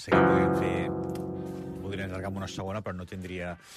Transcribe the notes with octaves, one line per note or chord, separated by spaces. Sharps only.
C#2 F#2 E3 F3